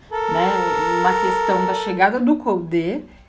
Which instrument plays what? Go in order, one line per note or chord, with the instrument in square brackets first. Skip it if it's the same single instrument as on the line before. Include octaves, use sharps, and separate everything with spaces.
[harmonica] A4 A#4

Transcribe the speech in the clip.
né? Na questão da chegada do Colde